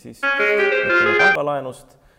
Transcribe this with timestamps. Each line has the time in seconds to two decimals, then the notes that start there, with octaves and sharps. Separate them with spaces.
0.23 C#4
0.39 G#3
0.59 G4
0.71 C5
0.89 F4
1.06 G#4
1.19 G5